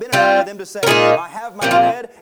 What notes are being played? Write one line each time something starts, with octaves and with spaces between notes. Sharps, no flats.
G3 C4 F4
A#4
A#2 G#3 D#4 F4 G#4
A#2 F3 C4 G4
F4